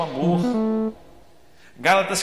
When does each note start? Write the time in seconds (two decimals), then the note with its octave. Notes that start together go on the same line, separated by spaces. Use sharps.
0.22 F3
0.33 F3
0.43 B3
0.54 A3